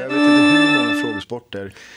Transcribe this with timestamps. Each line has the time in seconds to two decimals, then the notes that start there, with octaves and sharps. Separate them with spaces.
0.11 D4 E6 A6